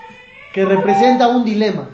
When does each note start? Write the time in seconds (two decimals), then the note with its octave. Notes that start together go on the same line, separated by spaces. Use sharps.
0.63 C#6
0.69 D5
0.75 A#5
0.81 B4
0.86 G5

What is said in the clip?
que representa un dilema.